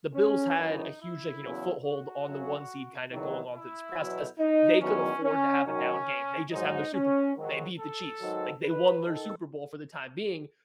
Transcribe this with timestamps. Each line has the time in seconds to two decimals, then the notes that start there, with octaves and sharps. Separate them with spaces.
0.15 C#4
0.57 F#2 E3 D#4
1.00 E4
1.42 E2 C#3 F#3
1.84 F#4
2.27 F#2 C#3 F#3
3.11 E2 D#3 F#3
3.54 E4
3.96 E2 B2 F#3
4.39 D#4
4.81 E2 D#3 F#3 C#4
5.23 C#4
5.66 F#2 D#3 F#3 C#4
6.51 G#2 F#3 D#4
6.94 C#4
7.36 G#2 D#3 F#3
7.79 A4
8.21 G#2 D#3 F#3
8.63 B4
9.05 D#3 A4